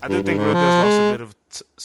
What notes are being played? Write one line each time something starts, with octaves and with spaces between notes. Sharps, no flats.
G2
G2
G#2
F3
G#3